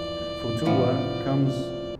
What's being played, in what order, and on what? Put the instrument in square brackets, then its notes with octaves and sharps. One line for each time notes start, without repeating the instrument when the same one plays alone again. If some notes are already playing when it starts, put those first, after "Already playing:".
Already playing: [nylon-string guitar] F2 E3 [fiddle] D5
[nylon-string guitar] A2 F3 B3 E4
[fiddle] D5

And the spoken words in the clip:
futuwa comes,